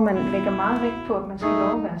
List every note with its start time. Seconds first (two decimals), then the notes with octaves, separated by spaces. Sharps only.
0.16 B1 E4
1.42 A3 D#4 G#4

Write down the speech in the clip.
man lægger meget vægt på, at man skal lov at være